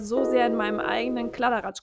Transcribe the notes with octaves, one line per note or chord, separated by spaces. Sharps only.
E4 F#4 G#4 A4 B4 D#5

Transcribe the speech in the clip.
so sehr in meinem eigenen Kladderadatsch